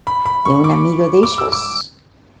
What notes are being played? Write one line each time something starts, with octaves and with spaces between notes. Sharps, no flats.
B5
B5
C#6
D6
D6
E6
D6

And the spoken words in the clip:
de un amigo de ellos